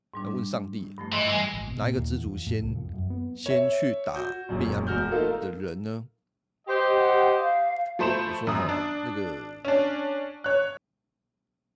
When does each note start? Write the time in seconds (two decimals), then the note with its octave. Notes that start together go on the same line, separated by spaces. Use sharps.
0.14 G#2 G3 D4
0.98 G2 F3 A3
1.12 G#2 E3 D#5 C6
1.29 E3 G3 G#3
1.53 G#1
1.67 B2
1.82 A#2
1.96 D#2
2.10 E2
2.25 F2
2.47 A2
2.62 C2
2.75 F2
2.94 F#2
3.10 B3
3.46 C#5 E5
4.15 F#4 G6
4.49 E1 F#2 A#2
4.87 E1 G#3 F#4 F6 G6
5.11 A3 A#3 D#4 F4 A4 A#4
6.67 G4 C5 D#5
6.97 F#5
7.37 F5
7.99 F3 A3 C5 B5 E7
8.47 F#2 D#6
8.69 D4
9.65 C#4 D4
10.44 C#5 F#6